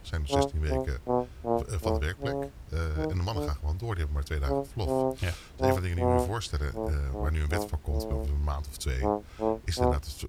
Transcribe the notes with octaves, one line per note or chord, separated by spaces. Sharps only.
C#3
C3
B2
A#2
A2
C#3
D#3
D3
C#3
C3
C3
B2
A2
G#2
G#2
A2
G#2
A2
B2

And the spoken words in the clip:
zijn er 16 weken van de werkplek. en de mannen gaan gewoon door, die hebben maar twee dagen verlof. Ja. Dus een van de dingen die we nu voorstellen, waar nu een wet van komt, over een maand of twee, is inderdaad het